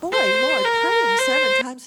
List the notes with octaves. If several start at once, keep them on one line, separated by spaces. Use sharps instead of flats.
C5
A#4
C5